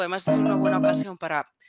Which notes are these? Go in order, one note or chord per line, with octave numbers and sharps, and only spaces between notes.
D#3 A3 C4 D#4 D#5
E5
D#5
D#5